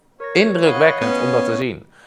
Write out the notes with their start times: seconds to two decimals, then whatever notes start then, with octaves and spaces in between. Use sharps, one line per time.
0.20 A#4 C#5 A#6
0.65 D#5 F5 F#5 B5
1.02 B3 C#4 D#5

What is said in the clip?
indrukwekkend om dat te zien.